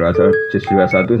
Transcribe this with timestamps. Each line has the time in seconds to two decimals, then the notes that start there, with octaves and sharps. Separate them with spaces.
0.15 A4
0.33 G#6
0.67 G5
0.91 C#7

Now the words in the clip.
rasa juz 21